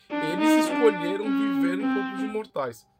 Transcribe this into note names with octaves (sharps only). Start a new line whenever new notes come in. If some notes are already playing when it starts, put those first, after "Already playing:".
D4
D#4
D4
C#4
C4